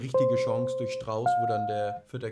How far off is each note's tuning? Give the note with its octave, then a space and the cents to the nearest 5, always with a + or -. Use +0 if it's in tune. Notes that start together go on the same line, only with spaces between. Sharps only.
C5 -5
F5 +30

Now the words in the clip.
richtige Chance durch Strauß, wo dann der Vierter